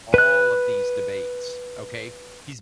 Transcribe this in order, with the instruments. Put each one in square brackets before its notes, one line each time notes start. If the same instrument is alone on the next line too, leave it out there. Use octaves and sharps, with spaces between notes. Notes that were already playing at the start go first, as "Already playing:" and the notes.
[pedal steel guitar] B4 F#6